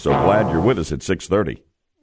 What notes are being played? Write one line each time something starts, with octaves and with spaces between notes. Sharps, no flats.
C#2 B2 D3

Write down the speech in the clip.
So glad you're with us at 6:30.